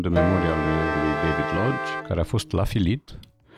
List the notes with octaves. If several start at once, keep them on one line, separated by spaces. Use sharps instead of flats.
D#3 G4 A4 C5 E5